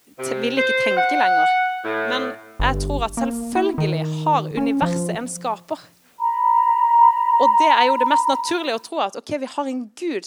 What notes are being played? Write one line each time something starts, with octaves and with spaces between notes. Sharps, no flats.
C3
C5
F#5
A2
G1
A#3
E4
D#3
C#4
F3
A#5 B5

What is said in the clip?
vil ikke tenke lenger. Men jeg tror at selvfølgelig har universet en skaper. Og det er jo det mest naturlige å tro at ok, vi har en Gud